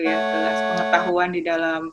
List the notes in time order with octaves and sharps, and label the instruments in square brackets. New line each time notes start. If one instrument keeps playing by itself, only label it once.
[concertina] A3 C#5 F#5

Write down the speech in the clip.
ya, gelas pengetahuan di dalam